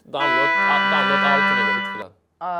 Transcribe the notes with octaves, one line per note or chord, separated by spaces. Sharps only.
E4 B4
G3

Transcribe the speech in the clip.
Download download 6 megabit falan.